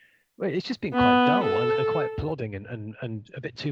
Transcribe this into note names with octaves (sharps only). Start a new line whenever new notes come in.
B3
A4